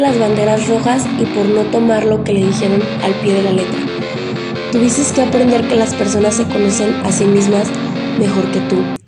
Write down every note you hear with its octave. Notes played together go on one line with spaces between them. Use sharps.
F2 C#3 A3 F4 A4
A#3
C4
C4
A#3 C#4
D#4 F#4
C3 D#3 A3
A4 C5
A#4 C#5
A4 C5
F#4 A#4
F4 A4
C#4 F4
F4 A4
A4 C5
F#4 A#4
F4 A4
A4 C5
F#2 D#3 F#3 A3 A#4 C#5
A4 C5
F4 A4
C#4 F4
C#4 F4
A#3 C#4
C4
C4
A#3
C4
A#3
C4
C3 D#3 F#3 A#3 C#4
F4 A4
F#4 A#4
D#4
A#3 C#4
A#3 C#4
C4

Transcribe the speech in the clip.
las banderas rojas y por no tomar lo que le dijeron al pie de la letra. Tuviste que aprender que las personas se conocen a sí mismas mejor que tú